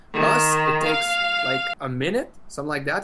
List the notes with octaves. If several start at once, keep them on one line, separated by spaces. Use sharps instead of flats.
D#3
F5